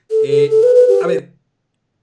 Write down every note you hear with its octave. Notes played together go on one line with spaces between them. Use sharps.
A4
A4
A4
B4
B4
G4